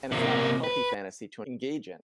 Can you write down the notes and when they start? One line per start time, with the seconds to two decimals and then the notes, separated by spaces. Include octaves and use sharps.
0.12 C3 A#3
0.64 B4